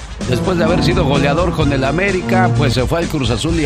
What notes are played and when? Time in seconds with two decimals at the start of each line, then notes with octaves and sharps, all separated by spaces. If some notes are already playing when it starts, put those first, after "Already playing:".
0.24 D#2 A2 E3 F3
0.56 F2 D3 A3 B3
1.07 E3
1.58 A#2
2.17 A#2 A#3